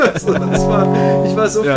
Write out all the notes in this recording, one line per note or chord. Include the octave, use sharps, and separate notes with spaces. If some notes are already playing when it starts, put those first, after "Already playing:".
C#3 F#3